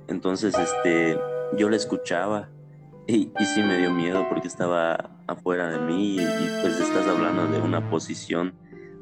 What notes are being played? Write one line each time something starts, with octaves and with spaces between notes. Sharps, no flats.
B4 D#5 F#5 G5
D4 G5
F3 G3 C#4
C6
F#4 E5 C6
B3
A3 E5 G6
D#4 F4 D#5
A2